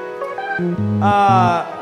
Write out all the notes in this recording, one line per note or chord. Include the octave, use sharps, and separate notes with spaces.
C#5
G5
F3
G#2
A#2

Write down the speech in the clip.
a